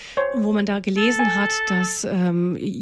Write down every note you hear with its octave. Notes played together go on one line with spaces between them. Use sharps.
C5 C#5
A4
G#5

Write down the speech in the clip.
Wo man da gelesen hat, dass ähm,